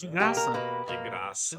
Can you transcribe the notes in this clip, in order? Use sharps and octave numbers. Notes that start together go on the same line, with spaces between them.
B2 A#3 G4
A#4
B2 A#3 B4
B2 A#3